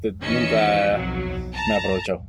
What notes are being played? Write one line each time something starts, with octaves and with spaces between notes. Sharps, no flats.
D#2 E3 C#4 D#5 E6 C#7
B1 F2 F#3
A5 A#5